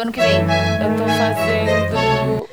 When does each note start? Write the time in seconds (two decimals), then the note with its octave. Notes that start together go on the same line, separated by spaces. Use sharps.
0.18 F#2 E3 A3 C#5 E5
0.48 E5 G#5
0.77 G#2 D#3 A3
1.07 E5 G#5
1.36 F#2 E3 G#3 C#5 E5
1.65 C5 D#5
1.94 C#2 C3 F#3 A4 C#5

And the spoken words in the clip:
ano que vem. Eu tô fazendo